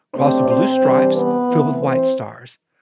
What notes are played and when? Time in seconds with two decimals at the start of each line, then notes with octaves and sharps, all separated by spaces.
0.14 C3 F#3 A3 C4 D4 C5
0.47 C4 C5
0.81 C3 E3 G3 D4
1.14 B3 B4
1.48 E3 A3 C4
1.81 C4 C5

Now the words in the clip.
crossed with blue stripes filled with white stars.